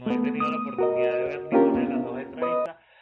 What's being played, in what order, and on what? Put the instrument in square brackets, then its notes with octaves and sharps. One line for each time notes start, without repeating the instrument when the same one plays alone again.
[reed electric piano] A3 B3
D#6
F#4 A#4 D#5
A#3 C#4 D4 F4 G4 A#4
B3
B4 D#5 D#6